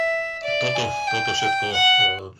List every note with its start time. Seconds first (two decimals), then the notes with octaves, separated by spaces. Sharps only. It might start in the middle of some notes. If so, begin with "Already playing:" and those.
Already playing: E5
0.44 D5
0.75 G#5
1.07 G5
1.39 G5
1.72 F#5